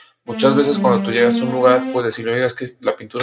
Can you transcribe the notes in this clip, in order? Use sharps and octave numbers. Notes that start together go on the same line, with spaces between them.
A3
G3
A#3
C4